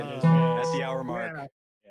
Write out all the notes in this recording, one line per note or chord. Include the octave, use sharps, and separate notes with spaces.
E3 B4